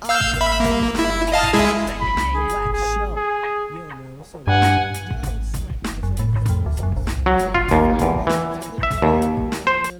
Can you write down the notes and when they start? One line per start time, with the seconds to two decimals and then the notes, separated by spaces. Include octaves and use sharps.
0.09 F5 E6 G6
0.41 E5 B5
0.60 A#3
0.99 E4
1.32 D#5 F5 A5
1.53 G#3 E4 G#4
2.00 B5
2.35 G#4
2.72 G#4
3.16 G#4
4.47 G2 F#5 G#5
6.03 F#2
6.19 A2
6.36 A2
6.49 F2
6.66 D2
6.83 F#2
6.97 A#1
7.26 F#3
7.54 F4
7.71 D#2
8.02 E2
8.27 E3
8.83 E5
9.02 D#2
9.67 C5